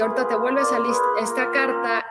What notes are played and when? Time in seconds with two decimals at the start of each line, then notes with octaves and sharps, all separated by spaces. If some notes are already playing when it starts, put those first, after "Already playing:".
Already playing: A#3 F4 G#4 B4
0.54 A#4 D5
0.87 G#4 B4
1.20 A#3 F4 A#4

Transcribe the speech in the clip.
ahorita te vuelve a salir, esta carta